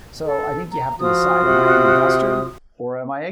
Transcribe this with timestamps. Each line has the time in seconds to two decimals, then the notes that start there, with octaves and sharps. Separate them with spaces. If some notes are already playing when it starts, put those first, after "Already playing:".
0.24 A4
0.72 A#5
0.99 F3 F4 F#4 D#6
1.44 C3